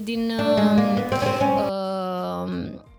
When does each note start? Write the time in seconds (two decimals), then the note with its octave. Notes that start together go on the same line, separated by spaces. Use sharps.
0.39 D4
0.57 G#3
0.78 A#3
0.97 B3
1.12 C4
1.22 C#4
1.26 C4
1.41 C#4